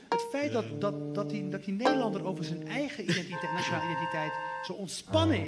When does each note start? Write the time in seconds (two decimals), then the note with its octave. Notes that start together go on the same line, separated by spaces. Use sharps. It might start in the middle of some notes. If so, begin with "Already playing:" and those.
0.12 A#4
0.67 D3
1.85 D#3 A3 C4 G4
3.32 C5 A5 A#5
5.08 G2